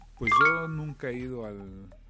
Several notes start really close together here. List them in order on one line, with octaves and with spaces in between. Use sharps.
C7 D6 C#6 F6 C#7